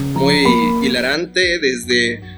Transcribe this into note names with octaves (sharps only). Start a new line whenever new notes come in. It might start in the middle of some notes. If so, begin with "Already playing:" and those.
Already playing: C#3
F3 A#5
A#3 B5